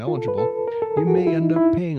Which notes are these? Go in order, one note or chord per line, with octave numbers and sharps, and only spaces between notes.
F4
A4
B4
A4
A#4
A4
G#4
F#4
F4
E4
D#4
E4